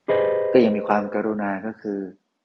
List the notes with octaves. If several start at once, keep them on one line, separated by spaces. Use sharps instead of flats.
G4 G#4 B4 C5 D#5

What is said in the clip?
ก็ยังมีความกรุณาก็คือ